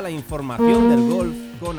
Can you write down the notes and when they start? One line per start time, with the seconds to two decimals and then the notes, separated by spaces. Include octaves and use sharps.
0.59 A#3